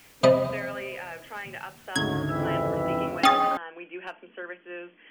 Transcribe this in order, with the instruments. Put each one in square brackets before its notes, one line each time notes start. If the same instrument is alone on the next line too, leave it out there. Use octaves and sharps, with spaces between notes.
[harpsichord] C3 G3 D#5 B5
[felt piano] D2 G#2 C#3 [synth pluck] G#6
[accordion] F2 E3 E5
[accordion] G#3 [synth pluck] C#4 A6 [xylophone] G5 D#6